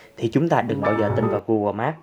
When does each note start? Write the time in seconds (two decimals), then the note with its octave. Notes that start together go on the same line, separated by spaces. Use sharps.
0.68 C#3
0.82 D#5 G#5 D6 E6 A6 C#7
0.95 G#2
1.09 B1
1.22 A#2 G3 A4 D#6